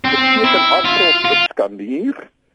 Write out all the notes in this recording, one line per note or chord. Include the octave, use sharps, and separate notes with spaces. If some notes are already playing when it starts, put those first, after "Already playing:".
C4
E4
F4
F4